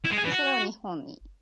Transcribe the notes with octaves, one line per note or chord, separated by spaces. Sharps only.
E4
G#3
G#4
E3
F#4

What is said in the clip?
で、それを日本に、